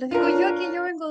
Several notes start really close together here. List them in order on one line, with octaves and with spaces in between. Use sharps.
F4 A#4 D4 C#5